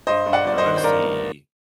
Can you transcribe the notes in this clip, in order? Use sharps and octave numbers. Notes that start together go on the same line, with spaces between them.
G2 C5 D#5
G2
D5 F#5
G1 D5
C5 D#5
D#3
C5
G2 A#4 D5
G1